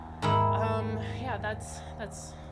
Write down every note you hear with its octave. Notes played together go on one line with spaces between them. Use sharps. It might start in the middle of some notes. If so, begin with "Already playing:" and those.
G#2 D#3 E4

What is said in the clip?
um, yeah, that's that's